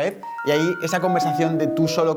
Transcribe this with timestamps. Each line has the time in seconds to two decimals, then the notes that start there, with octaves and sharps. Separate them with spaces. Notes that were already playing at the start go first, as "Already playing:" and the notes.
0.23 A#5
0.38 F6
0.56 F#6
0.89 C#6
1.06 F#5
1.22 D4
1.39 E4
1.52 D#5
1.69 D#5
1.85 B4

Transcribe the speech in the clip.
vez, y ahí esa conversación de tú solo